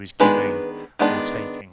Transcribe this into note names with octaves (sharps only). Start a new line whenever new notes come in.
D#3 G#3 B3 D4 B4
D#3 G#3 B3 D4